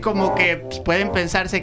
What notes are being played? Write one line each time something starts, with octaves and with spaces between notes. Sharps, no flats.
C3 D#3 G3 G#3 C#4 D4
C3
C#3 G#3 A#3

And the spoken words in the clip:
como que pueden pensarse